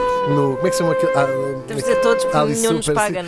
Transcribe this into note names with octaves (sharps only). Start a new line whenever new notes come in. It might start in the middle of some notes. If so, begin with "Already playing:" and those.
Already playing: B4
C5
C5